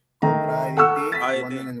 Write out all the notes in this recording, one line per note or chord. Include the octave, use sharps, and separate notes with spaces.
D#3 A3 A#5
A4 F#5 C#6 E6
A6 B6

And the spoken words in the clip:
contra ADT jugando en el.